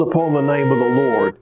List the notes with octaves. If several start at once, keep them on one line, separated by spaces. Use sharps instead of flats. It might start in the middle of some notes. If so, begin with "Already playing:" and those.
A#4